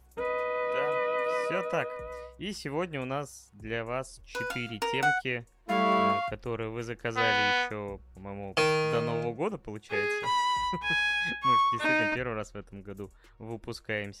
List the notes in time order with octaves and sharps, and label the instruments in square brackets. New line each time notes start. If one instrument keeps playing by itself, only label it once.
[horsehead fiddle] B4 D#5
[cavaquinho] B4
F5
A#4
F#5
[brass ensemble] G3 A3 E4 [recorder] F5 [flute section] C#6
[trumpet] B3
[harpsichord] D#3
[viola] G#4
B5
G#5
C#6
D#4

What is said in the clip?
Да, все так. И сегодня у нас для вас 4 темки, э, которые вы заказали еще, по-моему, до Нового года, получается. Мы же действительно первый раз в этом году выпускаемся.